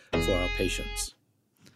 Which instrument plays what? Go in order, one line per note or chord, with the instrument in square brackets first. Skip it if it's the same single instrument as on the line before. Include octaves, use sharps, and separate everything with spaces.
[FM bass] F1 [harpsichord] E2 E3 D#4 [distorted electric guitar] G#4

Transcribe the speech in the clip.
for our patients.